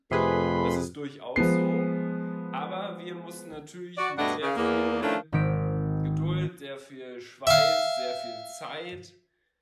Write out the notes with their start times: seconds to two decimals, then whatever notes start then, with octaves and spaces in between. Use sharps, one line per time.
0.11 F2 C3 A3 G#4 B4 B5 C6
1.36 F3 G#3 B3 C7
3.97 F#4 D5
4.17 G2 B2 A3 D4 D#5 F#5
4.41 C#3 F5
4.57 E2 A#3
5.02 D#3 F3 A3 C#4 D4 E4
5.32 G#1 D#3 C4 D#4 B6 D7
7.47 E5 F5